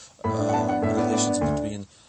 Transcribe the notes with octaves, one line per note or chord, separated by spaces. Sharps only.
A2 B5
D4
F#5
B3 A5
D4 F#5
A2 E5
B3 D5
D4 D5
D4
D2